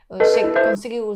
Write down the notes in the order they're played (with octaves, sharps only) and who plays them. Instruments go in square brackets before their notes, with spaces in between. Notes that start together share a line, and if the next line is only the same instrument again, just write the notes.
[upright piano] A4 [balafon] B4 D#5
[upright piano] E4
[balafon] C5 E5